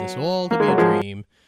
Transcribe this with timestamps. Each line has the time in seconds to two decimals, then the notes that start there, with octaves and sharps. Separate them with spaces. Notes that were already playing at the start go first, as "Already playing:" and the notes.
Already playing: F#3
0.51 A#3
0.60 G#3
0.68 F#3
0.78 F3 G#3